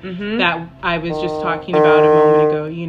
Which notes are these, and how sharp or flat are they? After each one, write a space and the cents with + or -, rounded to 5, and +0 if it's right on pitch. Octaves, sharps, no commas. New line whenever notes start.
D#3 -20
D#3 -40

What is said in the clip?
Mhm. that I was just talking about a moment ago. You